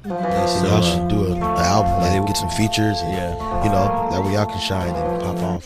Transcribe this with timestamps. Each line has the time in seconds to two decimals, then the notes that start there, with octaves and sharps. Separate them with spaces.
0.10 F3
0.23 E3
0.36 F3
1.41 A3
3.40 A3
3.51 F3
3.61 G3
3.76 A#3
3.83 A3
4.72 G3
4.82 F3
4.94 E3
5.05 F3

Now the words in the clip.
And he said So, y'all uh, should do a, an album, like they- get some features, and Yeah. you know that way y'all can shine and pop off.